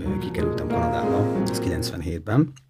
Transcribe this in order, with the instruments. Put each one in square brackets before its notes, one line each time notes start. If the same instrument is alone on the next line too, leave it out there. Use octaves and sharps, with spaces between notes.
[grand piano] A#2 [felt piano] F#3
[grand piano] F3
[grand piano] A#2 [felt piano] G#3
[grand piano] A#2
[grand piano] A#2 [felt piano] A#3
[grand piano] A#2
[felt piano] G#3 [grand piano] C4
[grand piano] A#2
[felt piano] F#3 [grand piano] C4
[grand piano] A#2
A#2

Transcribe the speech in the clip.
kikerültem Kanadába, ez 97-ben.